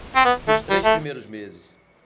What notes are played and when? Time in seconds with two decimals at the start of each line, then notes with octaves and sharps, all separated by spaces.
0.16 C4
0.25 B3
0.48 A3
0.70 G3
0.85 A3